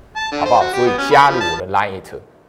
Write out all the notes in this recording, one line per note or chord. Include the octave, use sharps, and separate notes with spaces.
A5
D3
C5
F#4
G4
B3
C#4
B5
F3
A5